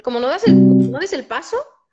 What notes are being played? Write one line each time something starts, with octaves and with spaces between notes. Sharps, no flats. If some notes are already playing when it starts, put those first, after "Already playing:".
C3 G3 C4 F#4